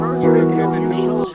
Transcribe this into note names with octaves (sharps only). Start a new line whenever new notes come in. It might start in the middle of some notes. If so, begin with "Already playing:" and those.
Already playing: E3 B3 F#4
E3 B3 F#4 A#4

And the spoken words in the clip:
The first You're looking at the you news showed.